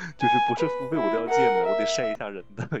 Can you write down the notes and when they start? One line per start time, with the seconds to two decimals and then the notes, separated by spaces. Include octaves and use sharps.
0.21 G#5
0.59 B4
0.95 E4
1.29 A#4 F#5
1.65 E5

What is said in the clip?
就是不是付费我都要见的，我得晒一下人的。